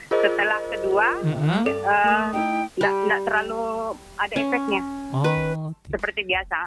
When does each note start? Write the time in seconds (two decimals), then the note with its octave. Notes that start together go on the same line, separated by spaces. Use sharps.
0.11 F4 G#4 A#4 C5 D#5
1.66 G2 A4 D5
2.04 A3 A#3 D#6
2.33 D#4 E4 G5
2.81 G3
4.36 C#4
5.24 B4